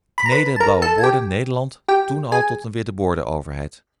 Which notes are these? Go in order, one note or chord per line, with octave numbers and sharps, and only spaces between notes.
B5
A#5
B4 B5
A5
A#4 A#5
A4 A5
G#5
G4 G5
G4 G5
G#4 G#5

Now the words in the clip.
kneden blauwe borden Nederland toen al tot een witte bordenoverheid.